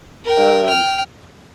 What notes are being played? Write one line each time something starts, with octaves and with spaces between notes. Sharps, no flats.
A#4 G5
G5 F6